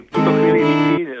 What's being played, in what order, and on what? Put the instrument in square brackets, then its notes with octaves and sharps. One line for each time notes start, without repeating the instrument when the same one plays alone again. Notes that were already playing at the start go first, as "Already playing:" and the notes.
[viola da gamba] D#3 G#3 C4 [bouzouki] A4
[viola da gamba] D#3 D4 E4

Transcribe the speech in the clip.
v tuto chvíli říci,